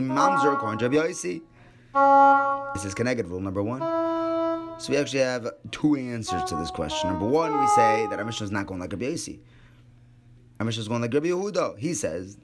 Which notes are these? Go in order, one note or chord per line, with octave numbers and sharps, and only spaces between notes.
D#4
C#4
C#4
C#4
E4
F#4
D#4
A4
G#4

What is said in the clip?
mamzer according to Rabbi. This is connected rule number one. So we actually have two answers to this question. Number one, we say that our Mishnah is not going like Rabbi Yossi. Our Mishnah is going like Rabbi Yehuda. He says